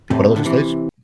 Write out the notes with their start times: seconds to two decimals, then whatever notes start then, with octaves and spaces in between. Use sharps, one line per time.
0.10 A2 C3
0.36 D3
0.45 C3 E3